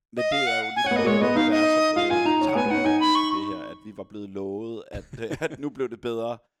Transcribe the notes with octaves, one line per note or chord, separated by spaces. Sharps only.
D#5
F5
F#5
G#5
C#4 F#5
B3
A#3 D#5
G#3 C#5
B3 D#5
D#4 F5
D#5
F4 F5
F4 G#5
D#4 A#5
C#4
F#5
B3 G#5
B3 D#4 F#5
C#4
D#4 G#5
B5
C#6